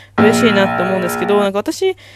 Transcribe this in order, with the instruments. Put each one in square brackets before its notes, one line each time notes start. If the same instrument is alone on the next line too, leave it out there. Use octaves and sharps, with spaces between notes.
[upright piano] A#1